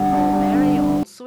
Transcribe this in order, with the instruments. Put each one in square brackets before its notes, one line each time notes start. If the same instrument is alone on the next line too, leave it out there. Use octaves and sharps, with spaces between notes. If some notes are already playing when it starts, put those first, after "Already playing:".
Already playing: [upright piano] D3 G3 [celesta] F#5
[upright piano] D4
G3
D3
D3